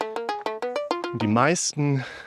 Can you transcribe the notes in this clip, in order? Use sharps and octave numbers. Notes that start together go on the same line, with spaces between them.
A3
A#3
G#4
A3
B3
D5
F4
F4
D#4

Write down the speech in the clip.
Die meisten